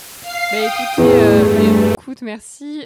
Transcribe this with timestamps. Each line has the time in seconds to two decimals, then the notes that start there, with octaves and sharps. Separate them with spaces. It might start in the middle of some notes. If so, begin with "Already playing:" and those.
0.21 F5 C7
0.55 G5 D#6
0.98 E2 A2
1.27 G2 A3